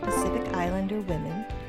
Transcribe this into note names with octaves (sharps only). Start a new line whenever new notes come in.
C4 F4 A4 C5 D5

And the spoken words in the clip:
Pacific Islander women